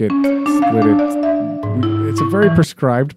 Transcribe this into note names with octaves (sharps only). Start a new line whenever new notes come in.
C#4
C#5
D4
F5
D4
D5
E5
G#2
E4
C#6
E3